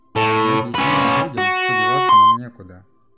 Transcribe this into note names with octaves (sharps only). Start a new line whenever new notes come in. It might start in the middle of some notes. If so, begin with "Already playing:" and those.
A2
C#4 B4
F#4
C6